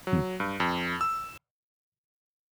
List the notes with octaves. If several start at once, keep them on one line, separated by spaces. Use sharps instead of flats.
F#3
G2
F2
E6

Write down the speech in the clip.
Hm.